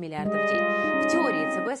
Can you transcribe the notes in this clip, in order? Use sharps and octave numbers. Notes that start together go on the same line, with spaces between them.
G3
G#3 D#5
F4
D#4
C#4
D#4
C4